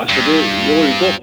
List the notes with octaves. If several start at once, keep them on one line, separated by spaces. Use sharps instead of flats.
G2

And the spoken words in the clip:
alltså det, jag har ju gått